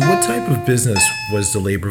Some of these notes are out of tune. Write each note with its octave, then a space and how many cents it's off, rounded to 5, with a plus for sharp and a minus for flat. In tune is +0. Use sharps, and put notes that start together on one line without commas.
F4 +5
A5 -30